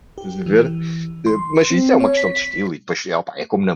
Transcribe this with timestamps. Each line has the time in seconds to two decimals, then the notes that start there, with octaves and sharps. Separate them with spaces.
0.18 G4
0.46 E3
1.26 C6
1.70 C4
2.00 C#5
2.17 B6